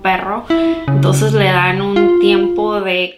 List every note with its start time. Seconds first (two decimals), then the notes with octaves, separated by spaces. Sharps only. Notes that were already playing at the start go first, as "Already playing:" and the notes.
0.50 E4
0.88 C#3
1.96 F4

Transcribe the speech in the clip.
perro. Entonces le dan un tiempo de